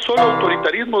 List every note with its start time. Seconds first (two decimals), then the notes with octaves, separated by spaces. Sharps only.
0.17 C3 E3 G3 F5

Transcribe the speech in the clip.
solo autoritarismo,